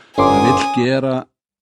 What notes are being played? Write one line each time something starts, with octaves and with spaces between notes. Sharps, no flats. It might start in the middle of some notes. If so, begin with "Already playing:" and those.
G1 F#2 C#4 G#5 C6 D6 D#6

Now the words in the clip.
maður vill gera